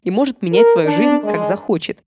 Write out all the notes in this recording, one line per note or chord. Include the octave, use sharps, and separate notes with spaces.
A#4
D4
G#3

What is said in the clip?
и может менять свою жизнь как захочет.